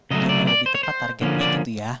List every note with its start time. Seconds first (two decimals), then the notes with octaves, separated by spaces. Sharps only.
0.11 C#3 F#3 A3 D#5
0.29 D5
0.47 D5
0.66 C5
0.75 C#5
0.83 C5
1.21 D3 F3 A#3 C#4
1.41 D5